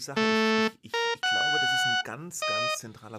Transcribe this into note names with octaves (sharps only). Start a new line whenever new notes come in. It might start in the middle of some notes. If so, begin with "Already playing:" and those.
A3
A#4
F#5
D#5